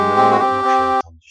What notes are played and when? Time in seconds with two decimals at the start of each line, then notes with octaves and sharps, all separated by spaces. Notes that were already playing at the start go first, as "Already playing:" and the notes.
Already playing: G#3 G4
0.17 C4
0.31 F#4
0.40 C4 G4
0.64 C4